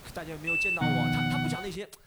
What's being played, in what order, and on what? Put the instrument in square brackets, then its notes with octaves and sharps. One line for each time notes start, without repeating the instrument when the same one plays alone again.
[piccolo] E7
[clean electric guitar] F2 B2 D#3 [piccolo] F#5